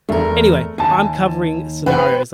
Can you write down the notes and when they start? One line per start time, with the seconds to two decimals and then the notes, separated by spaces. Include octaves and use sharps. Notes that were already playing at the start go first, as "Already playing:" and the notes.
0.09 E2 A3 A#4
0.78 D#2 G#5 A5
1.86 B4 C5 F#5 G5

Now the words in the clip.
Anyway, I'm covering scenarios.